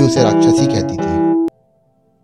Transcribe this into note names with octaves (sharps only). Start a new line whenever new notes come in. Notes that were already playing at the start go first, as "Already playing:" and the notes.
Already playing: E4
E3 G3
C#3
E3 G3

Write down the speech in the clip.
उसे राक्षसी कहती थी।